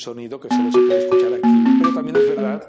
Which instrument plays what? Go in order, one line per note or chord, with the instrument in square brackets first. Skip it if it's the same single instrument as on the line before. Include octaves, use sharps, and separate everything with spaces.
[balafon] B3
F#4
C#5
F#4
A#3
C4
D6
G#4
G#3